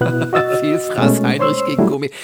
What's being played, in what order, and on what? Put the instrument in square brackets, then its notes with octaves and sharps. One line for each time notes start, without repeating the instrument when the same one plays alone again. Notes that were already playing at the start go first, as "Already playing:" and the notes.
[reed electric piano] B2 B3 E4 F#6
F#4 D#5 E6 A6
B2 G#3 A3 C#4
C5 C#5 C6 E6
F#3 G3 A3 E4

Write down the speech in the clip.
Viel Fraß Heinrich gegen Gummi.